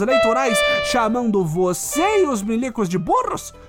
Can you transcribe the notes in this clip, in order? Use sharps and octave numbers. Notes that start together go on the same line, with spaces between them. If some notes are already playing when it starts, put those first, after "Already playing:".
E5
D5
D5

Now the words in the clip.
eleitorais chamando você e os milicos de burros?